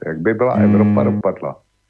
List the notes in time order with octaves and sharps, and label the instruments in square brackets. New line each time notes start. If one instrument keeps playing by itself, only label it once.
[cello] G#2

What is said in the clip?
jak by byla Evropa dopadla,